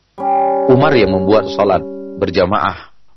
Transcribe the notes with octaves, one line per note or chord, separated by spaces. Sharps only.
G3 C#4